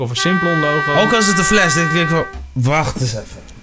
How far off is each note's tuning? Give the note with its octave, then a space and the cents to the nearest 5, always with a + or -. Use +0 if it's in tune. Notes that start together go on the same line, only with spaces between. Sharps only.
G4 -20